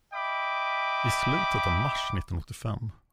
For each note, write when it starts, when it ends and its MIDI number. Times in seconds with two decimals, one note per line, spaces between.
0.14 2.21 75
0.14 2.21 76
0.14 2.21 79
0.14 2.21 83
0.14 2.21 86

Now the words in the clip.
I slutet av mars 1985